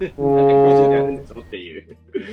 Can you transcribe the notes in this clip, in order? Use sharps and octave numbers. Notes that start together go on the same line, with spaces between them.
C#3